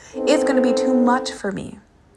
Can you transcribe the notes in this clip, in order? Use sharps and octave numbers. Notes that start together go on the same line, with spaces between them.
B3 C4 D#4 A4